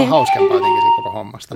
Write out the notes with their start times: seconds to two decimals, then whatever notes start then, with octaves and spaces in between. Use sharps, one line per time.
0.15 A5
0.27 G5
0.38 G4
0.50 F#4
0.62 A#5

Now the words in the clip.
vaan hauskempaa jotenkin siitä koko hommasta.